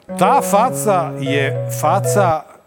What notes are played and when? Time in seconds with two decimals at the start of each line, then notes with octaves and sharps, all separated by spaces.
0.09 F#3 C#5
0.24 B4
0.38 F#3 C#5
0.53 C#5
0.67 C#3 C#5
0.96 C#5
1.26 B2 B4 E5
1.55 C#5
1.85 B2 C#5
2.04 B4 E5